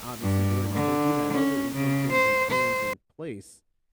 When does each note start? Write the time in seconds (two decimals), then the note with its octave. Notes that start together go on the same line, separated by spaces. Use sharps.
0.22 G2
0.74 D3
1.32 C#4
1.74 C#3
2.11 C5
2.50 C5